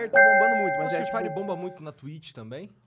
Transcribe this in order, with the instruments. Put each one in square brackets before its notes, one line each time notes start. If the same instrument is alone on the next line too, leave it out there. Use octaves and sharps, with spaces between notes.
[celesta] C#5 G5 G6 C7